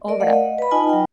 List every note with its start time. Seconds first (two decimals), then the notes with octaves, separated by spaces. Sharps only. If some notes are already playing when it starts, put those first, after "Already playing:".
0.08 A#4 D5 D#5
0.20 A3 F5 F#5
0.33 D#5
0.58 B4 B5
0.71 D#4 F4 D#5 G#5 A5
0.89 F#3 G5